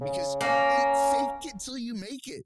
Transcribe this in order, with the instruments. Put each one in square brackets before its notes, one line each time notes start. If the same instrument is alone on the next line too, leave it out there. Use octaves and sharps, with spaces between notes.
[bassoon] C#3
[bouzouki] A#3 [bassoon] C#4